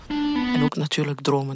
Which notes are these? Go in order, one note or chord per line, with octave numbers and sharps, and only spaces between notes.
D4
B3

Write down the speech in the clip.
en ook natuurlijk dromen.